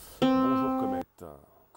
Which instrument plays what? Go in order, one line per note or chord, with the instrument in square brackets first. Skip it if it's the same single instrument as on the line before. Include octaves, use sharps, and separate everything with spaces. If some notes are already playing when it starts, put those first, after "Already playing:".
[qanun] C4